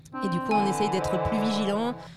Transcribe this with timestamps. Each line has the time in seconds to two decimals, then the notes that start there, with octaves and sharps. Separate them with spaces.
0.14 C4 D4
0.51 D3 E3 G#5
0.98 C5 D#5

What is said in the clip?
et du coup, on essaye d'être plus vigilant,